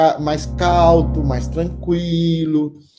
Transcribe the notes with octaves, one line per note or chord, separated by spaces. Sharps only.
C2 A#2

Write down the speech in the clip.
mais calto, mais tranquilo,